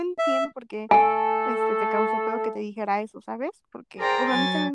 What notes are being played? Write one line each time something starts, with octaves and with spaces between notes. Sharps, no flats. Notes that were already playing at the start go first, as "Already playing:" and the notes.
E5
A3 A4 G#5
G#4 A#4 C5 D5 G5 A#5
F#3 G#5 A6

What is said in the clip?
entiendo por qué este te causó pedo que te dijera eso, ¿sabes? Porque, o sea, a mí también